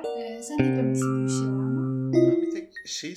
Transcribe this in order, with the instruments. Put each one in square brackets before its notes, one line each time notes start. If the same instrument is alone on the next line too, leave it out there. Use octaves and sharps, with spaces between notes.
[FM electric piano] A#4 D5 F#5
[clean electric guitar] C3
[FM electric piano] D6 E6 F6
E4 F4 D#5
A#6